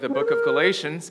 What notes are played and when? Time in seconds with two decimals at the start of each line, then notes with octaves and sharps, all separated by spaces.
0.08 C#4
0.14 C5
0.20 A4
0.25 A#4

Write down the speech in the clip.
the book of Galatians.